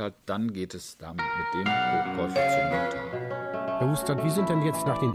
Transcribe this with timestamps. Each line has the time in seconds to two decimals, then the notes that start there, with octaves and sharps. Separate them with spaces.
1.19 A#4
1.66 B1 G3 F5 F#5
2.06 F#2
2.36 C#3 C#5 F5
2.71 F2 C#4 B4
3.13 B2
3.30 C#4
3.53 A3
3.68 A3
3.80 C#4
4.02 F#4
4.18 A3
4.38 E4
4.55 E5
4.73 E3
4.86 D5